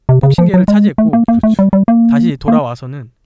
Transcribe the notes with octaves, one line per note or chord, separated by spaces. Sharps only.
C3
C#3
F3
F#3
G#3
A3
A#3
A#3
A3
G3
G3
A#3
A#3